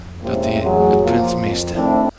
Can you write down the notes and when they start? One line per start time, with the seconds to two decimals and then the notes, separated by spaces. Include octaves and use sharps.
0.22 C3 G#3 A#3 C4 C#4 E4
0.62 A1 F#3 G#4
1.03 F3 A#3 F4
1.41 F2
1.74 D#3 A3 C4 D4 E4